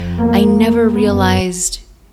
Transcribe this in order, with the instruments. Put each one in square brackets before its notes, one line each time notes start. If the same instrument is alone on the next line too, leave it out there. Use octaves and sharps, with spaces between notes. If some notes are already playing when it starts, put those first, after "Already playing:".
Already playing: [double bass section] F2
A#3
A#3
F#2 B3